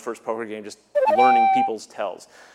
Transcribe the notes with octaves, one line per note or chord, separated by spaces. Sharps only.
D5
C5
A5
D#5
G5